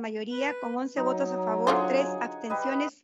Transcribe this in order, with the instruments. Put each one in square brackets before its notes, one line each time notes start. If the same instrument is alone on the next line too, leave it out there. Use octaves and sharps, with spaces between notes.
[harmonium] B4
[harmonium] F#3 [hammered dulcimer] D#4
[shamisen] D3 F4 C5 [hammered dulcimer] G#4 F#5 G#5
[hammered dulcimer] G3 B4 D#5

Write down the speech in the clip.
mayoría con 11 votos a favor, 3 abstenciones